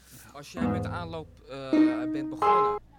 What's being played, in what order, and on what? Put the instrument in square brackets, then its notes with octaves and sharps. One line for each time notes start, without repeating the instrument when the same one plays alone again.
[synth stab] E2 G#2
D#4
[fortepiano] G#4 C6 E6